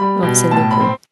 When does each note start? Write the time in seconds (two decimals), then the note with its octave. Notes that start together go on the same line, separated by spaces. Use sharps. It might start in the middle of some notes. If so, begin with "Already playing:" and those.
Already playing: G3 B5
0.23 B2
0.51 A2 A5
0.71 B5
0.80 C4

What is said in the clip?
obviously local